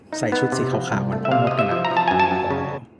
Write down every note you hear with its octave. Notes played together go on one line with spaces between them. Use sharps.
D#4
B3
C3
F3
C2
A3
E5
C3 F5
C3 D#5
E5
F3
A#5
F3
A5
F#2 G#5
A5
F#2
C#3